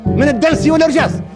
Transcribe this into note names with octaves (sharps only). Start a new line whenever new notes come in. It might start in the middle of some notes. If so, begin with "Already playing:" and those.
F#1 F#2 D3 G3 F#5
F5
F#1 F#2 D3 G3
F#2 C#3 E3 G#3